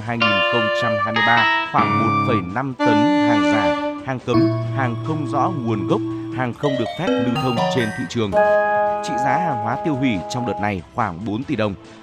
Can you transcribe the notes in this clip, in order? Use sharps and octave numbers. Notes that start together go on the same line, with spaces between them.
F4 D5
G#4 A#5
E4
G#2 C#3 D6
D4
A#2 E4 C#6
D5 D#5
F5
C4 B4 D5
D3 G5 D#6 F7
F3 C#5 D#5 F#5 A#5 B5
G6 A#6 B6
G#3 D#5 G#5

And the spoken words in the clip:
2023 khoảng 1,5 tấn hàng giả, hàng cấm, hàng không rõ nguồn gốc, hàng không được phép lưu thông trên thị trường. Trị giá hàng hóa tiêu hủy trong đợt này khoảng 4 tỷ đồng.